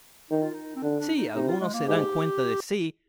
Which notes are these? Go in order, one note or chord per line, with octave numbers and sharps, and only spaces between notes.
D#3 D#4
F4
D#4
C4
D3 D4
D4
D#4
C3 D#4
F4
G#3
A#3
G#2 G4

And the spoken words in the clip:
Sí, algunos se dan cuenta de sí.